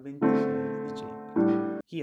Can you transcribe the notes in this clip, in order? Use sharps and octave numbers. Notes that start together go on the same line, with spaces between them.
D3 A3 C4
A2 G3 D4